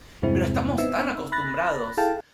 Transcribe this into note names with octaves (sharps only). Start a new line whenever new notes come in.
E2 G2 C3 G#3 C4 E4
B3 C4 D#4 E5 E6
B5 F#6 A6 A#6
E4 G#4 A4 F5 G5 A5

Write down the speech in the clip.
Pero estamos tan acostumbrados